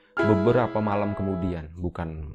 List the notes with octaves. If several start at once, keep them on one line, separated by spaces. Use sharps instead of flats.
E4 G#4 F6